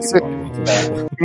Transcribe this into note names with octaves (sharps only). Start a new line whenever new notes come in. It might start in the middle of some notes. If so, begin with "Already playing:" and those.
Already playing: A#3
C#3
B2 D#3